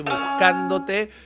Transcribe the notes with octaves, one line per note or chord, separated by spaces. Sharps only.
A3 C#4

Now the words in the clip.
buscándote.